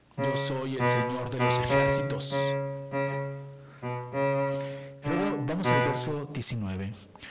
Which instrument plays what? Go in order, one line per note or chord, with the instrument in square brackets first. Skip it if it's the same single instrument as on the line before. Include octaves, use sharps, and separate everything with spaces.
[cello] C#3
B2
B2
C#3
C#3
C#3
B2
C#3
D3
B2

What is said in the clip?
Yo soy el Señor de los ejércitos. Luego vamos al verso 19.